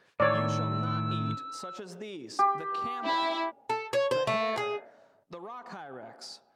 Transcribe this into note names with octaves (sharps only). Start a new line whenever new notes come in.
A2 D#3 A3 C#5 D5 E6
G4
E4
A4
C#5
C5
A3
G#4